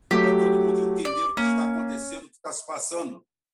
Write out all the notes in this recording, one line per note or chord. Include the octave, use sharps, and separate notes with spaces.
F#3 A3 G4
D5
A#3 C#4